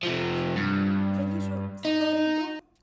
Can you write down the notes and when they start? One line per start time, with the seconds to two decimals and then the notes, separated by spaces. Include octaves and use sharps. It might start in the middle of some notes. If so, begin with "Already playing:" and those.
0.03 C3 F3
0.56 G2
1.85 D#4